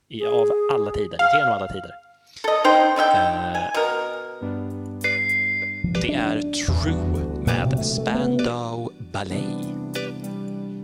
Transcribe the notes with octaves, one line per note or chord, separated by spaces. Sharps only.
G#4
F5
A4 D#5
D#4 C5 G5
D3 D#4 E5 G5
G#5
B2 A#4
C7
F3
D4
E2
D2
A#2
C3
A3
A3
B3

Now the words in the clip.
I, av alla tider, genom alla tider. Eh, det är True med Spandau Ballet.